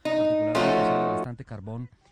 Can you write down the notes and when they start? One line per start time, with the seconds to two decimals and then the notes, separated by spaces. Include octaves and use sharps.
0.05 D#4
0.55 F3 A3 C#4 D#4 F#4